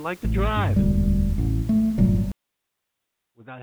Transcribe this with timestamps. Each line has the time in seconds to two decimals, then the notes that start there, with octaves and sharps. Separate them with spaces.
0.24 A1
0.56 G2
0.76 E1 D2 G3
1.38 A1
1.69 A3
1.98 G1 A#2 F#3 G3